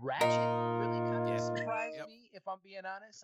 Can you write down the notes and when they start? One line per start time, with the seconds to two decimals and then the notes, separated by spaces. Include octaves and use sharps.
0.21 A#2 D#4 F4 A#4